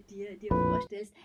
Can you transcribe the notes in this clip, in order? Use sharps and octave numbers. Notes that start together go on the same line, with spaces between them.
A#1 F2 A2 B4